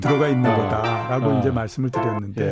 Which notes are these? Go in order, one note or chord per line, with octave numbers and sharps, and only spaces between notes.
D4 F#4 F5 B5 D6
F4 G#4 A4 D#5 F#5 A5
F4 G5 A#5 D6 E6
E4 F4 A4 C5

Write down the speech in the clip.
들어가 있는 어. 거다라고 어. 이제 말씀을 드렸는데